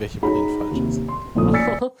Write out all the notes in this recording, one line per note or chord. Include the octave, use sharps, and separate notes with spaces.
D#4 F#4 G#4 C#5 A#5 B5
D#2 C3
C6
F#1 B1 A#2 F3 A3 D#6
D5 G#5 E6 A6 B6 C#7